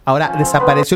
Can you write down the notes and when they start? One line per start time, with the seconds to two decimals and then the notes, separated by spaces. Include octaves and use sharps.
0.24 F3 C#4 C#5
0.41 C4 C5
0.59 A#3 B3 D4 B4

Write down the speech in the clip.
Ahora, desapareció